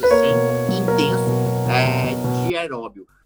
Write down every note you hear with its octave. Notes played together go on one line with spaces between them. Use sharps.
B4
A#3 C#5
B2
A#3
F#3
A#3 A#4
B2
B2
B2
B2
B2
B2
B2